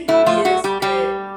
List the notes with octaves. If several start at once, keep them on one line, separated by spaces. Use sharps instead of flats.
A2 F#3 A3 E4
F3 F4
F#3 F#4
G3 G4
G3 G4